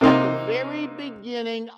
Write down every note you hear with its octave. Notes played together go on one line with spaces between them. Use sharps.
C3 A#3 C4 D#4 C6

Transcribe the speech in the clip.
at the very beginning